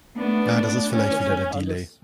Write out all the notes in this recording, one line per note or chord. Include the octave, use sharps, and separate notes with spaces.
A3 B3 D4
C#4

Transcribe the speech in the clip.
Ah, das ist vielleicht das wieder der Delay.